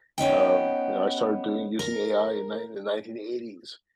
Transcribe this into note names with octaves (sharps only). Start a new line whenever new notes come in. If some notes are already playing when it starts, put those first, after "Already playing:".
B3 C#4 D#4 G5
A#4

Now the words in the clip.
Um, you know, I started doing using AI in, in, the 1980s